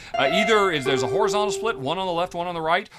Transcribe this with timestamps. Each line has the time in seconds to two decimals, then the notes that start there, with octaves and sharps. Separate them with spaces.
0.14 F5
0.25 E5
0.36 F5
0.86 G4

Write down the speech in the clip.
Uh, either is there's a horizontal split, one on the left, one on the right,